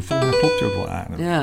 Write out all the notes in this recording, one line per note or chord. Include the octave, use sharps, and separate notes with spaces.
E4
G4
B4
B4